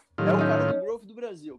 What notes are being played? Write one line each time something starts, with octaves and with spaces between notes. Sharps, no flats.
A2 D#3 F#3 F4 G4 C#5
C#4 D#4 C#5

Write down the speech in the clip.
é o cara do growth do Brasil.